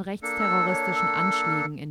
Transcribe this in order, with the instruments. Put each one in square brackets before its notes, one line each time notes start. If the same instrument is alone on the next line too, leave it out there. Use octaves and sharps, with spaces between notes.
[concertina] A#3 D4 A4
[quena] E6
C#5
E6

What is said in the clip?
rechtsterroristischen Anschlägen in